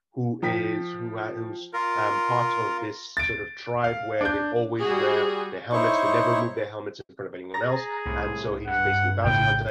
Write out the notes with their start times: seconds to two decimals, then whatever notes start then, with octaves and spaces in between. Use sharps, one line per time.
0.42 F3 G5 B6
1.73 F4 A#4
3.17 A6 D7
3.84 F5
4.21 D4 G6
4.80 G3 F#4 G#4
5.72 D#4 E4 C5 C#5 C#6
7.54 G#4 A#5 A6 A#6
8.06 C2 A2
8.67 G2 F#5
9.24 A#1 A2 C#3 G5